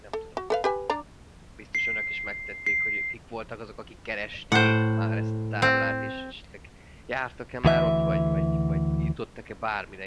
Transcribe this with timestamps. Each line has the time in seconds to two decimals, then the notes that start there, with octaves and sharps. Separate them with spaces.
0.13 A4
0.37 F#4
0.50 A4 B4 F5
0.64 G4 B4 G#5
0.90 D4 D5 A#5
1.75 C7
2.67 C7
4.52 A2 C5 F#5
5.62 C4
7.65 D2 E3 E5